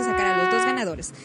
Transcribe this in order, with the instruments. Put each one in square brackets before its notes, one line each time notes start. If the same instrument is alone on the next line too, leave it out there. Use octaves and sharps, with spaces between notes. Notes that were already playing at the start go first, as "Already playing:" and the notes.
Already playing: [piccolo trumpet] F#4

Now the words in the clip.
a sacar a los dos ganadores.